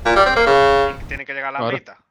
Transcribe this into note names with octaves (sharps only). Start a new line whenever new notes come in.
A#2
G3
C4
A#3
C#3